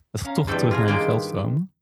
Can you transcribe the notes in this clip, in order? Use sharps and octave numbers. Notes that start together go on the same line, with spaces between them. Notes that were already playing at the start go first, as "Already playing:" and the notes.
C#4 F5 A#5
G2 C3 E3 G3 A4 C#5 D5 G5
F4 G#4 A#4
G2 D#3 G#3 A#3 F4 B4 D5 G5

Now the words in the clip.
Het gaat toch terug naar die geldstromen.